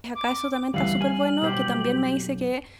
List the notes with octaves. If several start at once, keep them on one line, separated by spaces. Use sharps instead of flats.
D6
D2 E3 G3 F5 F#7
G#5 F6
B1 G4 C5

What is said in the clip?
Acá eso también está súper bueno, que también me dice que